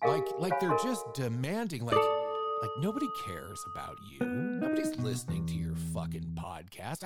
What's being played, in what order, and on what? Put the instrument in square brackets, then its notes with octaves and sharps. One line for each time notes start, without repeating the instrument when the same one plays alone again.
[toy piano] G4 G#4 A#4 D#5 F5 G#5
C5 C#5 F5 G#5 B5
A4 A#4 D#5 G#5 C6
[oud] A4 D5 [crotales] D#6
[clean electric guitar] B3
D#4
B2
E2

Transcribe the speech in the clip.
Like, like they're just demanding, like, like nobody cares about you. Nobody's listening to your fucking podcast.